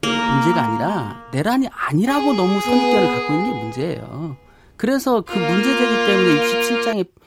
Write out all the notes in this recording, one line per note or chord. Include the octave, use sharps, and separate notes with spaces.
A#3
G#4
B3
A#3 F4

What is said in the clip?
문제가 아니라 내란이 아니라고 너무 선입견을 갖고 있는 게 문제예요. 그래서 그 문제제기 때문에 67장의